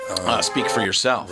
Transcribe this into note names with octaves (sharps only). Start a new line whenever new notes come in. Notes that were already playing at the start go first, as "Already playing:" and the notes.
Already playing: C5
C4
C4 A4
G#4
C#3 A4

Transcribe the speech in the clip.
Uh, uh, speak for yourself.